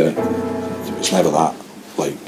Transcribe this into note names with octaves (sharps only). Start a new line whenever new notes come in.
F#2 B2 A3 A#3 C4 E4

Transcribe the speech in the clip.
Yeah. It's never that. Like,